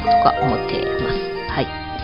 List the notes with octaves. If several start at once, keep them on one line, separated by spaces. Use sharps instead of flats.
A4 F5
G4 B4 F#5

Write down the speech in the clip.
とか思ってます。はい。